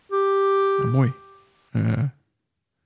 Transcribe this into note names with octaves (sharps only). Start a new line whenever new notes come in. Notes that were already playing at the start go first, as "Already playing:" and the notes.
G4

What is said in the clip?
ja mooi. Eh,